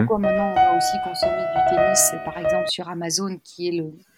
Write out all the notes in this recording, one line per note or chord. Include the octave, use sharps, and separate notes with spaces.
D#5
F#5
E5
F#5
E5
D#5
D#5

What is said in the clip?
pourquoi maintenant on va aussi consommer du tennis, par exemple sur Amazon, qui est le,